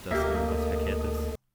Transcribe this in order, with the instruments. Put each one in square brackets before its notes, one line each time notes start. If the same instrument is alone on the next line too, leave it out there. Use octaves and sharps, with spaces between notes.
[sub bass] D2 [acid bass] A#3 [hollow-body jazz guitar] G4 E5 [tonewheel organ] A4 D#5